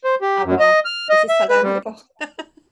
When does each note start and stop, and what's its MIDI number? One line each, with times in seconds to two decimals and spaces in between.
0.04 0.15 72
0.22 0.42 67
0.44 0.55 42
0.60 0.80 75
0.85 1.08 89
1.10 1.22 75
1.29 1.44 76
1.50 1.62 71
1.62 1.78 55